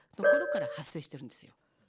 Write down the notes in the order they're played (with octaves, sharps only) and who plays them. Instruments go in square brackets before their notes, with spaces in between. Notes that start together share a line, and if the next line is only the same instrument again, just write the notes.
[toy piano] A#4 C#5 D5